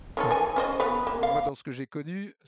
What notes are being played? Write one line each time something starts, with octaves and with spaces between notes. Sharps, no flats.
D#3 C#4 A4
E3 G#5
C#4 C5 D#5
B3 B4
A#3
F5